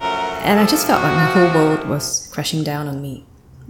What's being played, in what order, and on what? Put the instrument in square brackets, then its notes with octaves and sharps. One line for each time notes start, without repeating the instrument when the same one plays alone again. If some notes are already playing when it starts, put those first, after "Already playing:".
Already playing: [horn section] F#2 F3 A3 C#4 F#4 [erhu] A#4
[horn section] C3 F3 A#3 [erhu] A4
[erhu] F#4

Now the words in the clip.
And I just felt like my whole world was crashing down on me.